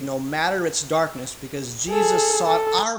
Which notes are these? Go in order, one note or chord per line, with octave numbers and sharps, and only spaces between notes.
G#4 A4
A4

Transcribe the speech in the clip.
no matter its darkness because Jesus sought our